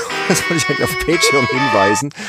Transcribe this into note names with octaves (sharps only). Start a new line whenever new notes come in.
D#3 B3 G4
F#4 C#6
E4 C#6
D5 D#5 A5